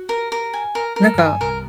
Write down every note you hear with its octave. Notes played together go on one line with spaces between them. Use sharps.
A#4
A#4
G#5
A#4
A#4
G#5
A#4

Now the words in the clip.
なんか、